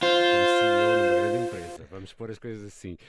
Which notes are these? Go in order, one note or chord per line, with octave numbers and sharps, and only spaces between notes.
F4 C5